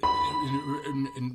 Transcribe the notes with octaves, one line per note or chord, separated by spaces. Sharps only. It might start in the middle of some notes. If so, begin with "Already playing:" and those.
B5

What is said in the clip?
in, in, in,